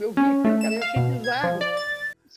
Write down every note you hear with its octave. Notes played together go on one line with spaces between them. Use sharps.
C#4
A3
E7
F5
B2
G#6
F3
D5
A6